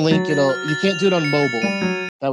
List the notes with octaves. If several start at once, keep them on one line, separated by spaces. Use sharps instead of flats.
F#3 A6
A6
F6
A6
F7
F7
C#7
A6
G3 D#7
F#3 G#6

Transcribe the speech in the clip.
link. It'll you can't do it on mobile. That